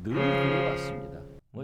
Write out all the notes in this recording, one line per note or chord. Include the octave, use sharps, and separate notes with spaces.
C#3 F3